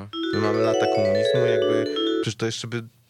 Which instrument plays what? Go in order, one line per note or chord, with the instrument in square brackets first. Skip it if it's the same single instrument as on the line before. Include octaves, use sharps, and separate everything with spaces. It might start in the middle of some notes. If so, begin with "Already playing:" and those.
[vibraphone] E4
F#4
A4
B4
C#5
E5
F#5
E5
C#5
B4
A4
G#4
F#4
F#4
D4
A4
E4
F#4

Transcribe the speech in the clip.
My mamy lata komunizmu, jakby przecież to jeszcze by